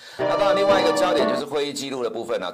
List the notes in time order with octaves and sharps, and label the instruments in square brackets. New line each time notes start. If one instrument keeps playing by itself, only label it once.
[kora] C3 D#3 G3 C4 [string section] D5
[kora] D#3 G#3 B3
F#3 A3 D4